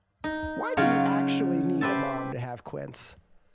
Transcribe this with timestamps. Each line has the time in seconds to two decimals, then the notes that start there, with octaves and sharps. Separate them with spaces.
0.24 D#4
0.77 C#3 F#3 D#4 F4 C#5
1.81 G4 B4 C5 E5 A5